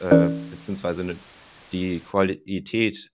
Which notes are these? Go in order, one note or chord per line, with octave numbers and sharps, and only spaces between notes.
E3 C#4 A#4 D5 F#6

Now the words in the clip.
äh, beziehungsweise eine, die Qualität